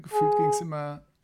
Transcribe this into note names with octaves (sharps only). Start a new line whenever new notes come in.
G#4